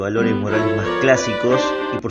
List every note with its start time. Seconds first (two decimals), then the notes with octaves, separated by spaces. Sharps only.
0.17 G3 B3
0.49 F3 E4 A4 C#5
0.82 F3 B3 A#4 C#5 D5
1.12 B4 D5
1.50 D4 D#4 G4 C5 D5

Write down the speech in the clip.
valores morales más clásicos y por